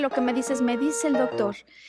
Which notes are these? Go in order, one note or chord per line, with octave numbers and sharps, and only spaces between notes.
G#4 F5
A#4
A#3 C#4
E3 C4 D#5
A#2 A#5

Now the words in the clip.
lo que me dice es, me dice el doctor